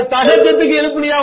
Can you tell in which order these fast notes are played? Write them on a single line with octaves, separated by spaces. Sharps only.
D5 A#4 A4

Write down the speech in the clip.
தகச்சத்துக்கு எழுப்பினியா